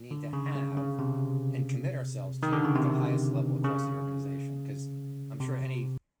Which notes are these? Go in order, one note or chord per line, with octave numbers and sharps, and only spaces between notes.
D3
C#3
C#3
C#3
C3
D#3
D3
C#3
C3
C#3
C3